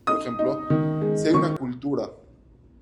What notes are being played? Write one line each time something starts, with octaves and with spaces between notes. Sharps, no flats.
D#4 D#6
D#4
D#3
G#3
D#3 C#6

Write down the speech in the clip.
Por ejemplo, si hay una cultura,